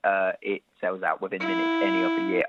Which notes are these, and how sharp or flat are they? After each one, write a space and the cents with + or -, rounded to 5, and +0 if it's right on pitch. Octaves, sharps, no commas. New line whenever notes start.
E4 +0 F5 +30